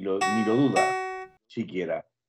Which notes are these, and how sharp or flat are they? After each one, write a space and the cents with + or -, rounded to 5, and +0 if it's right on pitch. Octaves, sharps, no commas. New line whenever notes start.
F#4 +25
F#4 +25